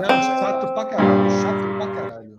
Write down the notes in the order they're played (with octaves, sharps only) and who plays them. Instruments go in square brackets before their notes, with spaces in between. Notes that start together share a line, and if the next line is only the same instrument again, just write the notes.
[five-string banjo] C4
[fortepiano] G2 A#2 G3